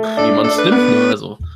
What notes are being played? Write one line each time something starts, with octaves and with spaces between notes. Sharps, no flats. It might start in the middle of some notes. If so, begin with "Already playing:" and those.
Already playing: A3
D4 A4
D4 A4
B4
B3 B4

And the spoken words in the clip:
wie man es nimmt, ne? Also.